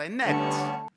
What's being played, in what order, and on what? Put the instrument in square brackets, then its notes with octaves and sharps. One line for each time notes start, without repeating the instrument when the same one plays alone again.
[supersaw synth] D3 C#7 [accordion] G3 B3 C#4 [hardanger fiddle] A3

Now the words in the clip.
et nette